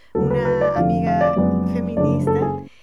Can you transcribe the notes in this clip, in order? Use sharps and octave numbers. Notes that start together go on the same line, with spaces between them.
D2 C#3 F#3 A4
B4
B4
D5
F1 F2 D3 F3 F5
F5
D5
F#1 F#2 F3 G#3 B3 D5
F#1 F2 C#3 G#3 D4 D5
A4
G#4